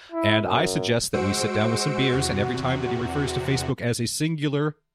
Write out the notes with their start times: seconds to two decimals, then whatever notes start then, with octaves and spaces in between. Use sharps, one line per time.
0.12 E4
0.42 F#2
1.13 G#3 F#4 C5 E6 C#7 D7
2.12 E2 C3 F#4